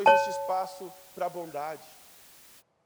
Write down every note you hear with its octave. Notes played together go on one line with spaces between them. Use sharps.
C#5 A5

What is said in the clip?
existe espaço para a bondade.